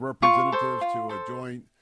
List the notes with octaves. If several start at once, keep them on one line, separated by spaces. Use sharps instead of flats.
F4 C#6
A4 C5
F4
A4 C5